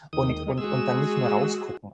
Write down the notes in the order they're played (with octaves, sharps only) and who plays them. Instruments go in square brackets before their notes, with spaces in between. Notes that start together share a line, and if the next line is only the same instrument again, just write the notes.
[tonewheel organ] D#2 D#3 D#6
[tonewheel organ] G#3 E6 [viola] F#4 G#4